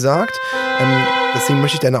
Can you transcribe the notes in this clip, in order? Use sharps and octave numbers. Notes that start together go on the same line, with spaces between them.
C5
C4 B4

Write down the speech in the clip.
sagt. Ähm, deswegen möchte ich deine